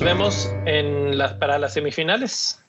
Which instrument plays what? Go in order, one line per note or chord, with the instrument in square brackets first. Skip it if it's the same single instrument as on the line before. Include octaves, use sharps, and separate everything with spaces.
[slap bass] G2 B2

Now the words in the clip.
vemos en la, para las semifinales